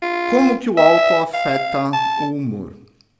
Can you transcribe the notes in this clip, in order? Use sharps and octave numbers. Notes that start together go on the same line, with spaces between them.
F4
E5
F5
A5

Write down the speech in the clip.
Como que o álcool afeta o humor?